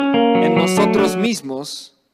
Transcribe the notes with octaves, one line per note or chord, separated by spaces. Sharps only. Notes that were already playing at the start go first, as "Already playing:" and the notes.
Already playing: C#4
A#3
F#3
F#3
A3 D4
F#3 D4